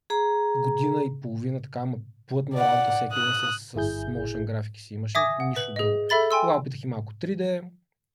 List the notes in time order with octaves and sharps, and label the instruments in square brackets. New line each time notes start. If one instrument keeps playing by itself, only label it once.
[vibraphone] G#4 A#5
[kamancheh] D5 F#5
D#6 F#6
[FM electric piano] G1 E4 G#4 G6
[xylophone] E5 G#5 D6 D#6 G#6 A#6
F#5
B4 F#7
G#4 D#5
A4 E5 B5 A6 G7
G5 G#5 C6 E6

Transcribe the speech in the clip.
година и половина така, ама плътно работа всеки ден с, с motion графики си имаше, нищо друго. Тогава опитах и малко 3D,